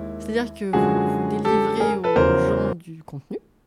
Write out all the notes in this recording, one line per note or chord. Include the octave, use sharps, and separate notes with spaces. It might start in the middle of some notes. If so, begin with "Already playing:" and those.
Already playing: D#2 D#3 G#3 E4
F#2 D3 F3 G#3 F#4 G#4
G4 A4
G#4 A#4
A4 B4
E2 C#3 F#3 A#4 C5